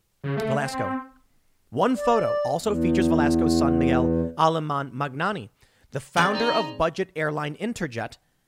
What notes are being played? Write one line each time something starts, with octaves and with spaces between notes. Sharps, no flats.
C#3
A3
C4
D5
E2
C4 G#4 D5
D#4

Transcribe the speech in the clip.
Velasco. One photo also features Velasco's son, Miguel Alemán Magnani, the founder of budget airline Interjet,